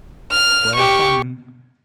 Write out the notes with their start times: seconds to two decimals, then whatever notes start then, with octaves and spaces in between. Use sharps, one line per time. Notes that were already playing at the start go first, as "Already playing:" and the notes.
0.32 F6
0.76 G4 C#6